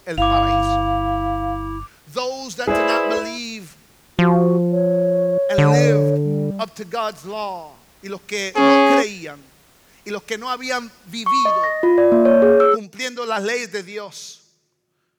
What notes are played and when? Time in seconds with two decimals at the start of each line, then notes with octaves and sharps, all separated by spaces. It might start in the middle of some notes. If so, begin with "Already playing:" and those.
0.18 G1 E4 F5 D6 F7
2.67 E4 G#4 B4 C5 D5
4.19 F3 F#4
4.71 C#5
5.58 D3
6.23 G3
8.56 C#4 G#4
11.26 C#6
11.45 D#5
11.64 A#6
11.83 F4
11.98 D5
12.12 A#3
12.25 C#5
12.42 G#4
12.60 E6